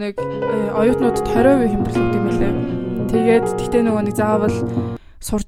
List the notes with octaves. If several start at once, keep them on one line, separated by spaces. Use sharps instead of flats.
C#3 B4
G#3
B4
C#3 A#4
G#3
C#3 A#4
C#3 G#4
F#4
G#3
G#4
G#3
G#4
A#2 F#4
F3
G#3
A#2
A#2 F4
G#3
F3
A#2
B2
F#3
F#3
B2
B2 F#4
F#3
A#4
F#3 G#4
B2
F#3 G#4
A#2
A#2
A#2
F#3 A#4
A#2
A#2
A#2